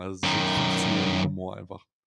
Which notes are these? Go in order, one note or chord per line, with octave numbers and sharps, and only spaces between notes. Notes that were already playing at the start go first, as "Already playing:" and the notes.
F#2 D#3